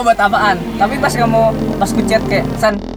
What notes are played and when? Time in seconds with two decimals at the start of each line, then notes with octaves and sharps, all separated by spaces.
0.24 F2 D#3 A#3 F4
0.54 D3 A3 D#4
0.82 D3 F3 A3 D4 G4
1.12 D3 A3 C4
1.41 A#2 A3 D#4
1.70 C3 D#3 G3 A#3
1.98 D3 G3 C4
2.28 A#2 G3 A#3